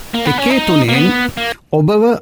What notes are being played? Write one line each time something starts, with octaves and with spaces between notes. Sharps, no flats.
A#3
B3
C#4
D#4
A#3
B3
A#3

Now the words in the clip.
එකේ තුනෙන් ඔබව